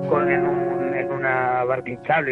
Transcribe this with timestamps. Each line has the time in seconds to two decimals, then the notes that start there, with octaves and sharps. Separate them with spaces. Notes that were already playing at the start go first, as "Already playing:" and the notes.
Already playing: C#3 F#3 C#4
0.12 F4
0.33 F#4
0.54 C#5
0.75 C#5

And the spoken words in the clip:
en, un, en una barca hinchable